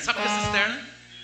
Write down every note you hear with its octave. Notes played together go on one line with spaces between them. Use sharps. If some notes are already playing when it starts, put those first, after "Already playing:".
G#3